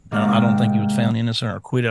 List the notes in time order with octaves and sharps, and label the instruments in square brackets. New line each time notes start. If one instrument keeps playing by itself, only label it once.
[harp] G#2 C3 D#3 A#3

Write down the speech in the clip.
I I don't think he was found innocent or acquitted.